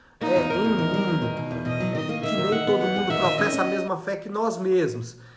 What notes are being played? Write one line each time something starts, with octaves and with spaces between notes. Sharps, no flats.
A#3 D#4
E2
E2 A#4
E2
D#3
F#3
E2
D#3
B2
E2
B2 D#5
F#3
D#3 D#5
A#3
D#3 E5
D#3
D#3 F#5
B3
E2 F#5
E2
D#3 E5
D#3
C#4 D#5
C#4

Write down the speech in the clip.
é, em um mundo que nem todo mundo professa a mesma fé que nós mesmos,